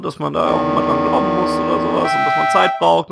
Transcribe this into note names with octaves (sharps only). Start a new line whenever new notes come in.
E2 D#3
E5 G5